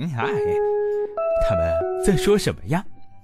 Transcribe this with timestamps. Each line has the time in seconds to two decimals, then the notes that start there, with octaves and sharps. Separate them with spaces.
0.22 G#4
1.17 E5
1.81 F#4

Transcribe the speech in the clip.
哎，他们在说什么呀？